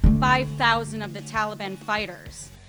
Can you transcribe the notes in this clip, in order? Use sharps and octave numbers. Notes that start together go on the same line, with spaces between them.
D3 A3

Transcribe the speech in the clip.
5,000 of the Taliban fighters.